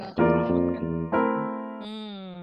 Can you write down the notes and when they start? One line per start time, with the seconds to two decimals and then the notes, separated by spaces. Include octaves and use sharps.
0.18 E2 A#3 F4 A#4 D5
0.49 F2
0.81 E2
1.12 A3 C4 E4 A#4 E5